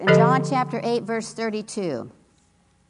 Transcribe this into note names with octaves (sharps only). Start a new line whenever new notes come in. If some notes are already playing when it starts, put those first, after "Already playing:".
D3 F3 G4 A4 D#5